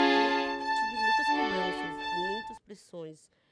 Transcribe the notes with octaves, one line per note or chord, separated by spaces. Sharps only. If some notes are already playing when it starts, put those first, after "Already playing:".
Already playing: C#4 F4 G#4 A5
A5
A5
D4 F#4 A4
A5